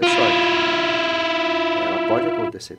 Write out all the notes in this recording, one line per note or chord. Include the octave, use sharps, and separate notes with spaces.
E4 F4